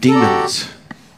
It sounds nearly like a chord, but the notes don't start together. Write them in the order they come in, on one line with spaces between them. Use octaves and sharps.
A4 A#5 D5 F#4 G4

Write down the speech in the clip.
demons,